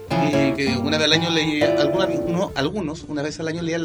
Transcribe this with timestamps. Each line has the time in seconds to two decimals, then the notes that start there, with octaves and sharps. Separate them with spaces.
0.10 C#3 E3 F3
0.33 C#3 A#3 E4 C#5
0.66 G2 A#3
1.12 D#3 E3
1.61 D#2 E4 F4 D5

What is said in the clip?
y que una vez al año leía, alguna, uno, algunos una vez al año leían